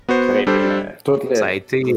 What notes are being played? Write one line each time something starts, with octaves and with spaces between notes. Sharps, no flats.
B3 F#4 C5
G3 D4 A4 C5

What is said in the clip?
Crème. Toutes les, ça a été,